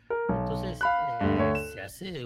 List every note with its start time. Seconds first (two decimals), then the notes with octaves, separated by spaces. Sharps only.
0.10 A#4
0.29 B1
0.81 F5 B5 F#6
1.21 D2 G2
1.38 D2 C#5
1.55 E7